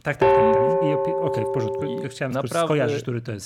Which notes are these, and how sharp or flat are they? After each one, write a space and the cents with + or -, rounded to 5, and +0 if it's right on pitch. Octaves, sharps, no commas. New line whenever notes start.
G4 +0 C#5 -25 A5 +0